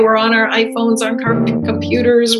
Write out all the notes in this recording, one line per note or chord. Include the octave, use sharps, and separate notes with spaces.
C4
D#2 C3 E3 A3 A#3
F#2 D4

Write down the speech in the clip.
We're on our iPhones, on our computers.